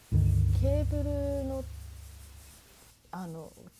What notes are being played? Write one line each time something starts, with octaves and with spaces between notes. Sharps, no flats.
C#2 G2 D3 D#3